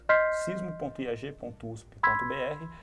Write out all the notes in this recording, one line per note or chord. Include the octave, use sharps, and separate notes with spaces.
D#5 C6 F6 G6 B6 C7
B5 C6 E6 G#6 B6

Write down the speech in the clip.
sismo.iag.usp.br,